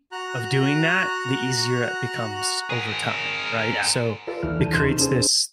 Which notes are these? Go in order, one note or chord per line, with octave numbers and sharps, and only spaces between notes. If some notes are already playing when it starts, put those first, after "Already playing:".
F#4 A#5 F#6
G#4 A#4
F4 A4 B4 D5
D#2 E3 F6
D#2 E3 A5 G6 D#7
C3 D#4 A4 C6 E7
C#4 D4 G#4 A4 C5